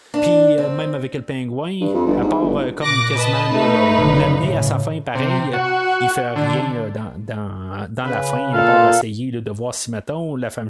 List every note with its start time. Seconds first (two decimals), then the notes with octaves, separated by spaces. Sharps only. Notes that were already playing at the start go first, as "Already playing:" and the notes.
0.14 D4
0.58 C4
1.81 G2
1.94 F2
2.06 G1
2.21 G#2
2.42 G1
2.82 A#2 D6 F#6 A#6
3.13 B4 D#5 A5
3.49 A3 D#4 B4
3.98 F#1 D3
4.41 A2 C#3
5.15 C3
5.53 F#4
6.36 D3
8.03 C#3 B4
8.53 A#2 F4 A4 F5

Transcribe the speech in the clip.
Puis euh, même avec le pingouin, à part euh, comme quasiment l'amener à sa fin pareil, euh, il fait rien dans, la fin, à part essayer de voir si, mettons, la femme